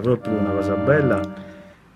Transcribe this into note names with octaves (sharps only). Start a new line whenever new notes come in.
F#2 G3 D4 D#4 D5 F5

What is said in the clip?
proprio una cosa bella.